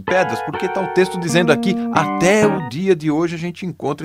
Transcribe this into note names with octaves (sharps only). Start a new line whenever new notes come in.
A4 B4 F5 F#5 G#5
F#4 A4 A#4 F#5 G5
A#3
G3 D4 F#5 C6
D#3 G3 C#4 D#4 A#4
B3 A#5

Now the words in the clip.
pedras, porque está o texto dizendo aqui, até o dia de hoje a gente encontra